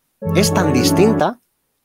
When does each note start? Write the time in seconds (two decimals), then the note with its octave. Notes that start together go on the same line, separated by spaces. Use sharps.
0.22 F#2 E3 G#3 A4 C#5
0.51 D4 F#4
0.81 C#4 E4